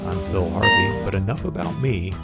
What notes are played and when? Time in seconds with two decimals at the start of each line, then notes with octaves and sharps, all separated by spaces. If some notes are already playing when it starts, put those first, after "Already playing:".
Already playing: G3
0.26 E2
0.62 A#3 A#5